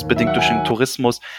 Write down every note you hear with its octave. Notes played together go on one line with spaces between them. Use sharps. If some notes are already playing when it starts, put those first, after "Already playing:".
Already playing: D#2
F#3 E5
F#5
G#5